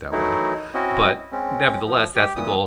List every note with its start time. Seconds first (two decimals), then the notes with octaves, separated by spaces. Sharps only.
0.12 D#3 E3 F#3 A3 D#4 E4
0.74 C4 C#4 E4 F#4 D#5
1.32 G#3 C4 C#4
1.86 F3
2.15 G4
2.36 A#2 E3 D#6